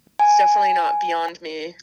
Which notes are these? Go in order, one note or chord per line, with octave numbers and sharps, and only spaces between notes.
G#5